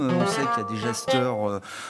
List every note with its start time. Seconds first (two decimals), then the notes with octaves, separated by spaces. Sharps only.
0.09 F3
0.20 G3
0.32 A3
0.43 A#3
0.82 A3
1.08 C4